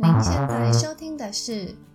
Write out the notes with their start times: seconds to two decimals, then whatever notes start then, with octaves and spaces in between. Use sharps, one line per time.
0.03 E3
0.14 A2
0.26 F2
0.37 C#3
0.49 A#2